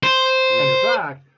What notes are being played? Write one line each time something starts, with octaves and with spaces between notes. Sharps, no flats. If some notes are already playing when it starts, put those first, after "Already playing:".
C5